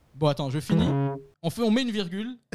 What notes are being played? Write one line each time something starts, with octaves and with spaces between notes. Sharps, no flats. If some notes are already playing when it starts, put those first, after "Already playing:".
E3
F2
C#3